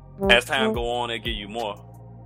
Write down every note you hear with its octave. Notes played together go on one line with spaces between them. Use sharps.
G3
A3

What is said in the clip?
as time go on, they give you more.